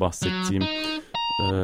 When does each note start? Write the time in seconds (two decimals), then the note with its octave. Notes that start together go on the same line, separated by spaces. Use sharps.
0.22 F#3
0.61 D#4
1.15 A#5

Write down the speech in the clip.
bahsettiğim e,